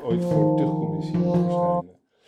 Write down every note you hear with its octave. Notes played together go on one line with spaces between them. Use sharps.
F3
D#3
F3
F3